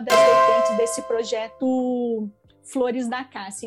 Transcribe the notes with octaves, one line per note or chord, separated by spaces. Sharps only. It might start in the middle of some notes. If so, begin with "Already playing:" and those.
C5 E5 C6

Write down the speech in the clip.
das vertentes desse projeto Flores da Cássia.